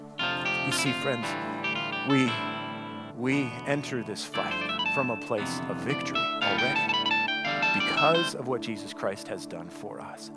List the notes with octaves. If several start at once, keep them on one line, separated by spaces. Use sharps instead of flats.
F2 C3 F3 F4
G4
F4
E4
F4
A2 E3 G3
G4
F4
G4
A4
A2 E3 G3 C4 E4
E2 B2 B3
G2 F3 A3 E4 D5
C5
D5
E5
B5
A5
F2 C3 E3 B3
D5
E5
A2 G3 B3 F5
G5
A5
A5
B5
B5
A5
G5
E2 D3 G3 F5
A5
D5
E5
C5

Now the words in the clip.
You see, friends, we, we enter this fight from a place of victory already because of what Jesus Christ has done for us.